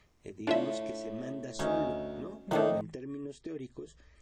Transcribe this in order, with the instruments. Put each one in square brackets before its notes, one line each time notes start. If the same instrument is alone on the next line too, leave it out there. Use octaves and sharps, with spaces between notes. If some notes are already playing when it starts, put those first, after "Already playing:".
[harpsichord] A2 [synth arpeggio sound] D4 F4 E5
[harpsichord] D2 [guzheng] C#4 D#4
[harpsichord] A2 [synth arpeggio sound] D#3 A3 [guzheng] C4 D4 D#4